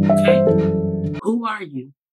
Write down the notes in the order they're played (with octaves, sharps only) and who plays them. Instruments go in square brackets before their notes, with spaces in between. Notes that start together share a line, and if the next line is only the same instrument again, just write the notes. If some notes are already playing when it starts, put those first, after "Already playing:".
Already playing: [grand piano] G2 E3 G3
E5
C5
F#2 E3 G3 A4
D3